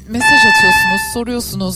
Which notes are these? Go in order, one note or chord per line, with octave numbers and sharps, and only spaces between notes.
A5